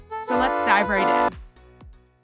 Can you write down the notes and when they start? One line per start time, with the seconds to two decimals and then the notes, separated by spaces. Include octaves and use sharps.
0.11 A4
0.27 D4 F4 A4 B4
0.96 B3 D4 F4 A4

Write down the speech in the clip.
So let's dive right in.